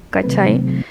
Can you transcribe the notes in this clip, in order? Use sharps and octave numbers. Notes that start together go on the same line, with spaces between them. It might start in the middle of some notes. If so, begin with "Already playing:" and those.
C3 D#3 F#3 A3 C4 B4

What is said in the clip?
¿Cachai?